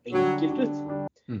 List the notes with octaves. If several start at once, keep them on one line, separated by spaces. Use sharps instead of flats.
D3 F#3 G3 D4
D3 G3 D4
D3 G3 D4